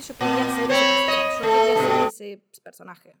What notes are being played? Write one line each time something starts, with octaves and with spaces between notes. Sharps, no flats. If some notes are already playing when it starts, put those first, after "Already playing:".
A#2 C4
C4 C5 C#5 B5
D#5
A3 A4
G2 B2